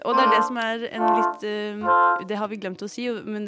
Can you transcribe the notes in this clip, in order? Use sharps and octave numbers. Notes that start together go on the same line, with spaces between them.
A#3 D4 A4 C5
A3 D4 F4
F4 A4 C5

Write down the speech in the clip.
Og det er det som er en litt Det har vi glemt å si, men